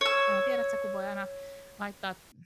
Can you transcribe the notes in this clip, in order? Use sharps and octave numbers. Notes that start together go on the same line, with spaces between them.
C#5 E6